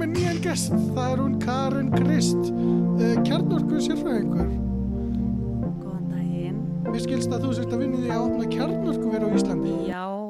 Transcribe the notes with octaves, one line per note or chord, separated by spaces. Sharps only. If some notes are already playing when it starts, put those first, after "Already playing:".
Already playing: A2 F3 A3 C4
G2 D3 F3 A3
A#2 F3 A#3 F4
D3 F3 A#3 D4
C2 A#2 G3 A#3
D3 F3 C4
A2 E3 A#3 F4 C5
E3 A#3 E4 A4 E5
G3 C4 E4 A#4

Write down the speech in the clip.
með nýjan gest. Það er hún Karen Krist. Uh, Kjarnorku sérfræðingur. Góðan daginn. Mér skilst að þú sért að vinni því að opna kjarnorku vera á Íslandi. Já,